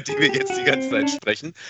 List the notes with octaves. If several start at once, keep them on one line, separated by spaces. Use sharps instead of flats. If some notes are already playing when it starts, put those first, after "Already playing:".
G#4
G4
F#4
C4
C#4
D4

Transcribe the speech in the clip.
die wir jetzt die ganze Zeit sprechen.